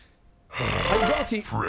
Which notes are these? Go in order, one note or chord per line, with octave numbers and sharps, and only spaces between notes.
C5
A4
F5